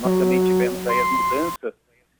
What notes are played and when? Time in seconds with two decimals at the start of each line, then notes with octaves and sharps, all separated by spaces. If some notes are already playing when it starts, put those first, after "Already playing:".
0.05 F#3
0.89 C6